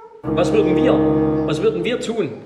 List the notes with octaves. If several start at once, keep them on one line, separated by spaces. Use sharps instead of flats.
C#2 D#3